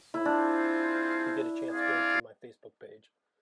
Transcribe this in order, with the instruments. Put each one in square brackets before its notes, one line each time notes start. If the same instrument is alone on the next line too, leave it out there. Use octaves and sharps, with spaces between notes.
[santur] E4
[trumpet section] C4 F4 G#4 C5 [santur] D4
[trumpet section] C4 G#4 D5 F5